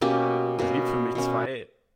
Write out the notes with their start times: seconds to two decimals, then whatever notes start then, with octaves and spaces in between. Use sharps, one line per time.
0.01 B2 A#3 C#4 G4
0.59 B2 A#3 C#4
1.15 B2 A#3 C#4